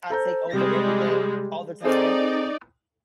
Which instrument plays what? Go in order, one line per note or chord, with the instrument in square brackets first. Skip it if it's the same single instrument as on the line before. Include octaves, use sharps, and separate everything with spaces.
[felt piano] A4 A#5 G6 [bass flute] C5
[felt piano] C3 [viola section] G3 G#3 [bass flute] G4
[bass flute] C4 [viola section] D#4 D5 [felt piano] G#4 A4 C5